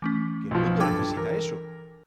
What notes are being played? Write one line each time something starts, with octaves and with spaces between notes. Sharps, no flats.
E3 A3 C#4
B1 F3
G2 A4 G5 D6 G#6
E3 A#4